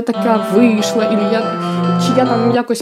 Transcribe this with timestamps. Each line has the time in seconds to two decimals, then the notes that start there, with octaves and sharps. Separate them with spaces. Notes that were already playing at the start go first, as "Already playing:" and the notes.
0.14 G3 A3
0.35 A3
0.56 C3
0.78 E3
0.99 A3
1.20 E3
1.41 F3 A4
1.63 F3
1.73 B2
1.84 A4
2.05 C3 A4
2.26 B3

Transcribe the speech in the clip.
така вийшла, і я, чи я там якось